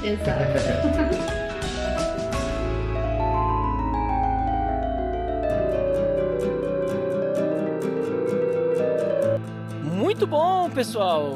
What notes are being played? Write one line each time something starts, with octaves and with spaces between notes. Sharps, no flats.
C#4
E4 D#5
G4 D5
C#4 D5
C#4 E5
E4
G4
C#4
B3
E4
G4
B3
D#5
B3 E5
E4
G4
B3
D4
F#4
A4
D4
E5
D4 F5
F#4 A5
A4 C6
D4 B5
C4 B5
D#4 A#5
G#4 G#5
C4 G5
C4 F#5
D#4 G5
F5
G#4 F#5
C4 E5
D4 F5
F#4 F#5
A4 F5
D4 E5
D4 D#5
F#4 D5
A4 C#5
D4 C#5
D4 D5
F#4 C5
A4 B4
D4 C5
D4 C#5
F#4 C5
A4
C#5
D4
C4 D5
D#4 D#5
F#4 A#4
A4 A#4
C4 A4
D#4 A#4
F#4 B4
A4 B4
C#4 A#4
F4 B4
A4 A#4
D#5
C#4 D5
C#4 D5
C#5
F4 C5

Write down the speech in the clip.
Exato. muito bom, pessoal.